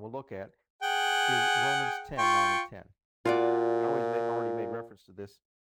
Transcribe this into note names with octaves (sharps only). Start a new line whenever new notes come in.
G#4 F#5 G5
F4 G5 C#6
A#2 F4 F#4 D5